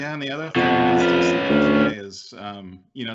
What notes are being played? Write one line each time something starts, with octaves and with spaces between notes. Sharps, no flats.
F2 B2 F3
C#4 B4
D2